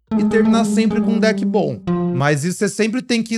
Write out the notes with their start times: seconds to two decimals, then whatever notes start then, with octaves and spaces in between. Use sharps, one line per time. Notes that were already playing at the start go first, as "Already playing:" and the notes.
0.11 A3
0.17 G#3
0.31 G#3
0.45 A3
0.52 G3
0.60 G#3
0.91 G#3
1.02 G3
1.87 F3